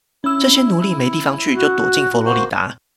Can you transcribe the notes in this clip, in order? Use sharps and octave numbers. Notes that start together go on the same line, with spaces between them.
C#4 E4 E6
F#4
A#3 F#4 C5